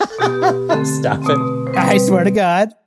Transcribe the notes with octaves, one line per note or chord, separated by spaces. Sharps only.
A4
B2 B3 G4
D3 A3 C4 A4
B2 A3 C4
C5
B2 G3 C4 B4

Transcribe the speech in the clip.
Stop it. I swear to God,